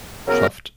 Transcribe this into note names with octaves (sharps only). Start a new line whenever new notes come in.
C#3 F#3 B3 A#4